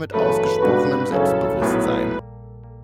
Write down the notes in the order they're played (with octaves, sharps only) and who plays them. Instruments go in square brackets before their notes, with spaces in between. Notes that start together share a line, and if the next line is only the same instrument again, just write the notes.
[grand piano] E2 C#3 F#3 A3 [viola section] B4
[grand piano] C#2 B2 G3 D4 F#4
[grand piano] F#2 C#3 F#3 C#4 E4 [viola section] A4
[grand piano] B1 A2 F#3 B3 [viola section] B4